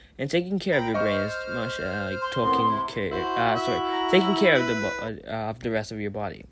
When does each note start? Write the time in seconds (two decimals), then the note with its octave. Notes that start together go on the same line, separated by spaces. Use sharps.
0.72 G5 A#5 B5
0.94 C5 D#5 C#6 F6
2.21 C6
2.43 A2 D#3 B3 C4
2.65 C3 E4
3.11 E4 F#4 C5
3.55 E5
3.92 A#5
4.55 B4